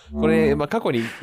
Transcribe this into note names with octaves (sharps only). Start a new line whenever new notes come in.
D2